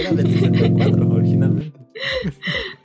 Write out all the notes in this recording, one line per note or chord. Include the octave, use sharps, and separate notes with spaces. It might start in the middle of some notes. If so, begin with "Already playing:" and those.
A2 C3 D#3 F3